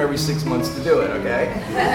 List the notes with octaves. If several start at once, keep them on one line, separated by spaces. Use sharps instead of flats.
D#3
E4
C#5
D4
G3
A#4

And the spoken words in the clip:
every six months to do it, okay?